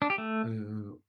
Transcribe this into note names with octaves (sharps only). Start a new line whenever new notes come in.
D4
G4
A3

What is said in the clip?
E,